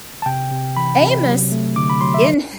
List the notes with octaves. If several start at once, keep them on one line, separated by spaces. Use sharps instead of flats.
A5
C3 G5
C3
E3 B5
C3
F#3
A3
D3 D6
B5
F#3 C6
E5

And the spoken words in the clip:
Amos, in